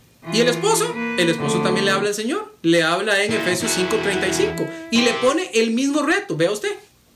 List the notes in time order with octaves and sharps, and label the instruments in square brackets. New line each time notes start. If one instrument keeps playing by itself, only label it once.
[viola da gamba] E3 F4
A#3 B4
F2 D3 A3
[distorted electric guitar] A#2 [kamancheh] E4
[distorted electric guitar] E2 F#4 [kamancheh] E4
[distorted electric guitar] C4 G4